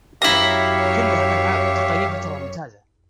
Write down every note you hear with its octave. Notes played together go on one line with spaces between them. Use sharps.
F#2 E4 G4 C#5 E5 F5 A#5